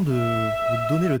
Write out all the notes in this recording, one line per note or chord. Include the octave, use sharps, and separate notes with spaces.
E5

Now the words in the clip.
de vous donner le